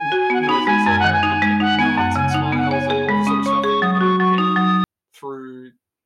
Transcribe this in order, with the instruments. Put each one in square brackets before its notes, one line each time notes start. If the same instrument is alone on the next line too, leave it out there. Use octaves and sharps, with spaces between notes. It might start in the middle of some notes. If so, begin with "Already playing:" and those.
Already playing: [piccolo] G#5
[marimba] F#4
[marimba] B3 [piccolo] F#5
[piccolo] G#5
[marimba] D#4 [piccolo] B5
[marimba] G#3 [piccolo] G#5
[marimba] F#2 [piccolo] G#5
[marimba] D#3 [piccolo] F#5
[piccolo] G#5
[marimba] D#4
G#3
[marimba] D#4 [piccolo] F#5
[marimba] B3 [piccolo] G#5
[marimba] F#2 [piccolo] F#5
[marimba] C#3 [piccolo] G#5
[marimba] D#4 [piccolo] F#5
[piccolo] G#5
[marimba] B3
[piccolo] F#5
[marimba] C#5 [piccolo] G#5
[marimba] G#4 [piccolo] G#5
[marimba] G#3 [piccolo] B5
[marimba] C#4 [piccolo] D#6
[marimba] C#5 [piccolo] C#6
[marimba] G#4 [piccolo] C#6
[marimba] F#3 [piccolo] D#6
[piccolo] D#6
[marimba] F#4 [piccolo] C#6
[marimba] F#3 [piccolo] C#6
[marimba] D#4 [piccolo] D#6
[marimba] F#3